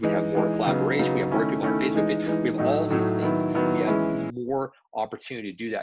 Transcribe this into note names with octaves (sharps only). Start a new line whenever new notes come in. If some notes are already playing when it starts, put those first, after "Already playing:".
E3 G#3 D#4
E3 G#3 D#4
C#3 F#3 B3 D#4
C#3 F#3 B3 D#4
D#3 A3 C#4 E4
D#3 A3 C#4 E4
E3 G#3 D#4
E3 G#3 D#4
A2 F#3 A3 D#4
A2 F#3 A3 D#4
D#3 F#3 B3 E4
D#3 F#3 B3 E4
E3 G#3 C#4 E4